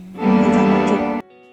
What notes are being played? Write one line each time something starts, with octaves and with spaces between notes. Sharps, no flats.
E2 G3 A#3 B3 D4 A4